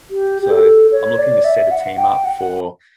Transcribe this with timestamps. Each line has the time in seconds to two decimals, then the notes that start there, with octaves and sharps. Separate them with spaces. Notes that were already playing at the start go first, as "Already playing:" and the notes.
0.11 G4
0.42 G4
0.51 A4
0.92 C#5
1.18 D5
1.44 E5
1.71 F#5
1.98 G5
2.25 F#5